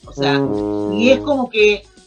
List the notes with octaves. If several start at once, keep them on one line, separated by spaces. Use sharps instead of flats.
C#3
G#2